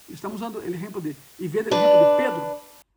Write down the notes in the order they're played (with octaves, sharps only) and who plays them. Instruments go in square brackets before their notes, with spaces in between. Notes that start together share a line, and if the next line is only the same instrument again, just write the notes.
[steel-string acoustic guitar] D4 B4 D5